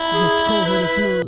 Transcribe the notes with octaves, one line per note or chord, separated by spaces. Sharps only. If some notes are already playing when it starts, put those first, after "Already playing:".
Already playing: E4
G#4
B4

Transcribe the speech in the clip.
Discovery Plus.